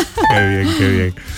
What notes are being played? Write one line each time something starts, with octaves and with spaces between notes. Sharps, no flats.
A5
G#4
G5